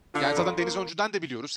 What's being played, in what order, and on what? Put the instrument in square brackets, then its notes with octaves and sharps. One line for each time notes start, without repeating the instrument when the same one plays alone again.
[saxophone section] D3 [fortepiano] F4
[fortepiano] F2
A#3